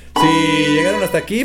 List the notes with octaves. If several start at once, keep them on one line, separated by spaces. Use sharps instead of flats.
G2 B4 B5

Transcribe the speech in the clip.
si llegaron hasta aquí,